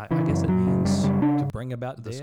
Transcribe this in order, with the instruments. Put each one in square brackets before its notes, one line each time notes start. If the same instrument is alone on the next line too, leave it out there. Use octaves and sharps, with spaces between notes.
[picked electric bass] C#3 E3
F#2
F#2 F#3
C#3
F#2 G3
C#3 G3
C#3 D4